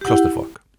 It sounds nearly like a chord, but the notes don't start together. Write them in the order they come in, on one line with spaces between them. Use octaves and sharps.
G4 F#5 E4